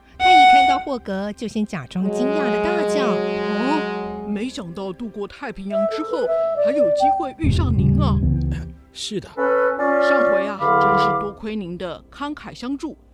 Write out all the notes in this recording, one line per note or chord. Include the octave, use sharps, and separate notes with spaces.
F#5
F#3 G#3
E5
A4
B4
E5
D5
D5
G5
E1 E2 G#2 C3
D#1 A2 C#3 G3
C#2 E3 B3
C#4 A4 B4
C#4 F4 D5
E2 D3 F#3 F5 B5 D6